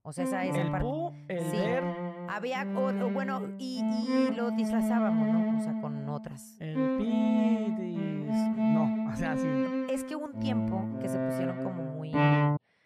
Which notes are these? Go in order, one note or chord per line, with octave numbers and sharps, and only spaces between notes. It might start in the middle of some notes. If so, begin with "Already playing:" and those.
C4
D3
F3
G3
A3
C4
A3
C4
A3
G3
A3
A3
C4
A2
C3
D3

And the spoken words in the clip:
O sea, esa, esa El parte- pu, el Sí. ver, Había, o- o bueno, y, y lo disfrazábamos, ¿no? O sea, con otras. el pi, dis- no, o sea, sí. Es que hubo un tiempo que se pusieron como muy,